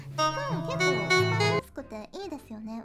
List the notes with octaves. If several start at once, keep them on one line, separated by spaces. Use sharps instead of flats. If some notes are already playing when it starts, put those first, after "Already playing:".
Already playing: C#3
D#4
E3
C#3
F#4
C3
F#4
A2
G#3 G#4